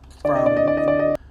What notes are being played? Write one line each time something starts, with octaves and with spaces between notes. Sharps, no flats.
D3 D5
D#5
D2 D5
D#5
D3 D5
D#5
D3 D5
D#5